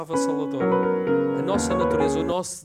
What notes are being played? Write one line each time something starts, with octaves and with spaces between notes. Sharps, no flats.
C#4 B4
F#3 A#4
B4
A#4
C#3 A#4
D#2
C#5
B4
A#4
C#4 G#4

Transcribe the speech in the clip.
avassaladora. A nossa natureza, o nosso